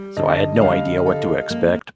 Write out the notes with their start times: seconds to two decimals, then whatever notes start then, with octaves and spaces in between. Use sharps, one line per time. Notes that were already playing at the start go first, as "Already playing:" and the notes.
Already playing: G3
0.17 D3 D#5
0.56 D#5
0.61 G3 F5
1.06 A4
1.50 A#3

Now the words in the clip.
so I had no idea what to expect,